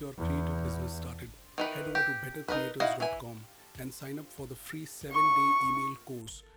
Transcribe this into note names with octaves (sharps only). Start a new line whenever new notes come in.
E2
D#3 E3 B4
G4
D#4 A#4 B4
D#4 E4 F#4 D#5 F5
E3 E5 G#5
C#6